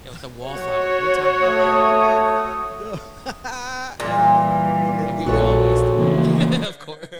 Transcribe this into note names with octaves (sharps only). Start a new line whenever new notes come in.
F#4 C#5
A3 D#6
A#2 E3 G3
A#1 F#4 A4 C#5
C#3 E3 F3 A3 A#3